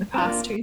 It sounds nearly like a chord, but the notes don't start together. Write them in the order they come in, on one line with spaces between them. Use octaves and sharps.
C4 F4 D4 A#3